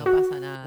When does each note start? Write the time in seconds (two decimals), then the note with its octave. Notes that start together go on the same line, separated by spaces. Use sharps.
0.06 F#4